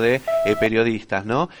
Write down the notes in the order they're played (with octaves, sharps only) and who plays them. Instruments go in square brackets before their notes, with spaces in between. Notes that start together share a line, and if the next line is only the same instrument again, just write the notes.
[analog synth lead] E5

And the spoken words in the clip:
de eh, periodistas, ¿no?